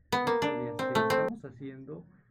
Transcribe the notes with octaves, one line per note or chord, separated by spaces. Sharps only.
B3
A#3
D4
C4
A3
C4